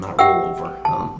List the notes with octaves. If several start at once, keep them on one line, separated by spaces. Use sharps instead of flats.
G4 E5 F#5 G5 E6
A5